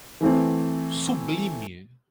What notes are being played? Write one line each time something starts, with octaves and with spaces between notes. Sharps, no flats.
E3 A3 C4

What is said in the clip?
sublime,